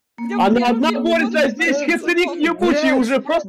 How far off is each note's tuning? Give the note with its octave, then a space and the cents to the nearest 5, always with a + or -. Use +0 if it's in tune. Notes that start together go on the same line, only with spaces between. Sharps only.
A#3 +10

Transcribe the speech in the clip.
Где Она первом одна фильме борется, а здесь против ебучий Блядь, уже просто...